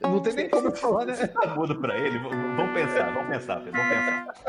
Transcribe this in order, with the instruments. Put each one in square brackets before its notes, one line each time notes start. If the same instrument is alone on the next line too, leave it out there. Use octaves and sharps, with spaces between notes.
[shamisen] C#4
D5
[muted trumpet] A#4
[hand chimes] B3 F#4 A6 [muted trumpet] D4
[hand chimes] B3 [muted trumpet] F4 [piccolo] B6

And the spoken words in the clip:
Não tem nem como eu falar, né? Se tá mudo pra ele, vamos pensar, vamos pensar, vamos pensar.